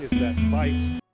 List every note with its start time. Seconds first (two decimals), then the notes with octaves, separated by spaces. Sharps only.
0.12 E2 B3
0.37 E2 A3
0.61 D3 B3